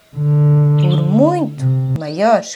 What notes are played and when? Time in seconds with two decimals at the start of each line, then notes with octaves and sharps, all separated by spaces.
0.17 D3
1.58 C3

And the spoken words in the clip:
Por muito maiores